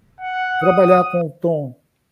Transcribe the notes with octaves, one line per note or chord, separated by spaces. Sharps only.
F#5
D#6